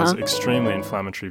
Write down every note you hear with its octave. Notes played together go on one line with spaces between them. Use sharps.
G#1 C#5
B4
G#2 E3 B4
C#5
G#1 C#5